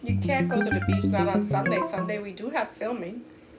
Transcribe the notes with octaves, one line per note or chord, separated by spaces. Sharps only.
G2
F3
F3
G5
G#3
G5
G2 G5
F5
G2 E5
G2
F3
G#3
C#3
F3 C#5
C5
E4
F3 C#5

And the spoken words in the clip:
You can't go to the beach not on Sunday. Sunday we do have filming.